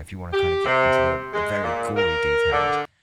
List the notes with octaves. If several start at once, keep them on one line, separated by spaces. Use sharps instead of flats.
G4
C3
G#3
A#2
A#4
D3